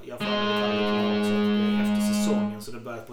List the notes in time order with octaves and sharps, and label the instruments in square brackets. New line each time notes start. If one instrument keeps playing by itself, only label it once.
[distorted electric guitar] G#3 C5